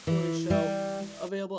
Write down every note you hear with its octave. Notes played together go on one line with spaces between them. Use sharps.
E3
G3